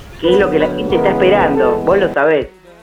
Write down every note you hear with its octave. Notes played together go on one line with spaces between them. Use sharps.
D3 F#3 B3 B4
B4
C#3 E3 G#3 B3 A#4
E3 G#3 B3 A4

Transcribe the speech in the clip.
que es lo que la gente está esperando, vos lo sabés.